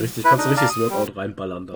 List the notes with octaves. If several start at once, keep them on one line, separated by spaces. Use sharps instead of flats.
E4 B4
D4 D#4 D#5
D5 F5 A5 A#5
D#6
G3